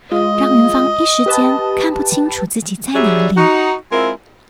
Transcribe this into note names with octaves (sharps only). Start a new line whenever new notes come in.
G#3 F4 D#5
G4 B4 A5
F#3 G3 D4 G#4 E5
D#4 F#4
G#3 C4 E4 F4 A#4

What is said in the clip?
让云芳一时间看不清楚自己在哪里。